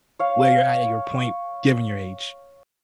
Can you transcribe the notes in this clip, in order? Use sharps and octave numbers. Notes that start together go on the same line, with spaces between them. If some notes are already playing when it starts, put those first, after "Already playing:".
C#5 F5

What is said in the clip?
where you're at at your point, given your age.